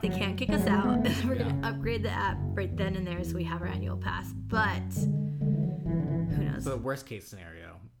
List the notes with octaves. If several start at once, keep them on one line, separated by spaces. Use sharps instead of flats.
F#1 F#3
F#1 G#3
F#3
G#3
B3
F#1 A3
C#3
F#1
F#1
E2
E2
F#2
G#1
F#2 F#3
D3 G#3
D3 G#3
E3
F#3
G#1 E3
D3
E3
G#1 D3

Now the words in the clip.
They can't kick us out. we're going to upgrade the app right then and there so we have our annual pass. But who knows? the worst case scenario